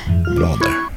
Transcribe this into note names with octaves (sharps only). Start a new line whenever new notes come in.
F2 G#2 E3
F4 F6
D6
E4 B5 C#6 F#6 G#6